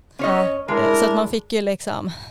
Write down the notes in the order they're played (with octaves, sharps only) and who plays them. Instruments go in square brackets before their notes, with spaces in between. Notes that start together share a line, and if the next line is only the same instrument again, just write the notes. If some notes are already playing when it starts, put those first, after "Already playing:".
[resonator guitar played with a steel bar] C#4 C#5 D#5
[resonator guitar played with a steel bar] G#3 [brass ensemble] D4 E4 A#4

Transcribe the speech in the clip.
Ja. Så att man fick ju liksom